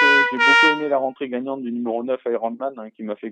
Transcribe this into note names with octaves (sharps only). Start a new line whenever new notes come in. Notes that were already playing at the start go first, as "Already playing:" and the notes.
Already playing: B4
A#4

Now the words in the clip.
Euh, j'ai beaucoup aimé la rentrée gagnante du numéro 9 Ironman, hein, qui m'a fait